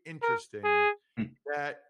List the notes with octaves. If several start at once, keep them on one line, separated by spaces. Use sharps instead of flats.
A#4
G#4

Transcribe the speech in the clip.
interesting Hmm. that